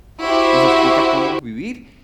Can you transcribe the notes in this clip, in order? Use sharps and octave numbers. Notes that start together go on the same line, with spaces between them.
E4 F#4 G4 C5